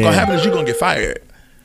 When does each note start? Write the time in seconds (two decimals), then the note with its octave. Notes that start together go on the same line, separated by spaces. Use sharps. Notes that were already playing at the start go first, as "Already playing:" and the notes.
0.24 G5
0.30 C5
0.36 B4
0.42 A#4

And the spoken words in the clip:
Yeah. gonna happen is you're gonna get fired.